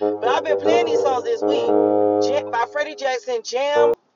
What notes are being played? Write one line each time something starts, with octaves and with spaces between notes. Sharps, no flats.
G#2
G2
G2
G#2
A#2
G2
G#2
A#2
G#2
A#2